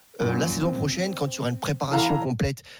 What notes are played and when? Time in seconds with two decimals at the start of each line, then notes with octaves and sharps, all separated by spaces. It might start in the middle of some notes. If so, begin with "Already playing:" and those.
0.22 F#2 A#2
0.62 C4
1.91 E3 A4 F5 A#5 B5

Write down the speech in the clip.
euh, la saison prochaine quand il y aura une préparation complète